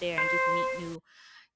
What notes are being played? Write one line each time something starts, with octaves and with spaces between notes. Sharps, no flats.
C5